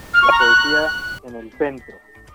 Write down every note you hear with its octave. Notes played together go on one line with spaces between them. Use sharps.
F6
C#6
A#5
F#6